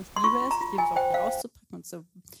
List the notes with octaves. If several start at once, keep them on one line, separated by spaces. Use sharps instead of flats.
C6
F4 C#6
F4
A#5
F4
F4 G#5
C5 G5
C5 F5